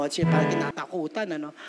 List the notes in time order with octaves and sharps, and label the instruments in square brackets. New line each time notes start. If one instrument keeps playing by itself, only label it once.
[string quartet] D3 G#3 B3 E4 [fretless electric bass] E3